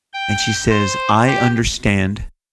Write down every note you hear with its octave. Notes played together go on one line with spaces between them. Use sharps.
G5
C5
G4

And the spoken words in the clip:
and she says, "I understand